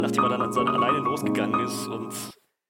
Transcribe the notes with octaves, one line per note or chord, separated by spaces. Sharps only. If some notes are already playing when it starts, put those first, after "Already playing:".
Already playing: A#2 G#3 C#4 F4
D#6
C#6
D#6
C#3 G3 A#3 C#4 C#6
D#6
C#6
D#6
C#6
A#2 G#3 C4 D#4
D#6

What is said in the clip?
nachdem er dann an seine, alleine losgegangen ist und